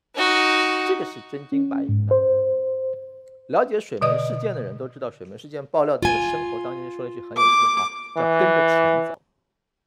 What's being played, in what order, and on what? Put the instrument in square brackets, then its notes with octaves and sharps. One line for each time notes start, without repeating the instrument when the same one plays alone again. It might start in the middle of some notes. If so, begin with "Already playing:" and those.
[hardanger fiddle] D#4 F#4
[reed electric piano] C#4
G#2
C5
[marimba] B2 D3 D5 D#5 D#6
[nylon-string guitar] F4 G#5
[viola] D6
[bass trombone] E3